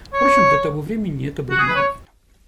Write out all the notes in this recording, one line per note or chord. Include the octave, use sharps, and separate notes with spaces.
C#5
F#4
G#4
B4
C#5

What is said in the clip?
Впрочем, для того времени это было нормально.